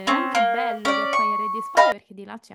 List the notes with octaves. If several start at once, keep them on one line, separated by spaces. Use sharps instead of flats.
C4 C#4
A#3
C#4 D5
C#6
D#5 F5 B5